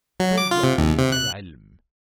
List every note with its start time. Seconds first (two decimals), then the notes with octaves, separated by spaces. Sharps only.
0.20 F#3
0.38 D6
0.51 F4
0.64 C3
0.78 D#2
0.99 C3
1.12 F#6